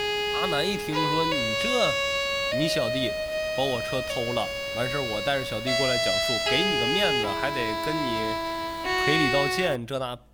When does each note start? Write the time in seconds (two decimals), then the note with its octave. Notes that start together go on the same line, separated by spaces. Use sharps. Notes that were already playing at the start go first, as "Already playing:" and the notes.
Already playing: G#4
0.93 B4
1.32 C#5
2.52 D#5
3.30 D#5
4.10 C#5
5.68 E5
6.47 G#4
7.26 E4
8.85 F#4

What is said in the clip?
阿南一听说你这，你小弟把我车偷了，完事儿我带着小弟过来讲述，给你个面子，还得跟你赔礼道歉，这那